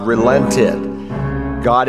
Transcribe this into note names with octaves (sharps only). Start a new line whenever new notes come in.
C#2 G3 G#3 B3 C#4
C2 C#3 A3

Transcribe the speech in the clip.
relented? God